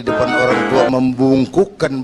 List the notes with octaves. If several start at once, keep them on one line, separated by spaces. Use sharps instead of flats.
D2 D#4
F#5
D2 G#2 D3 A#3 B3 E4
F3 F#3 A#3 D4 F4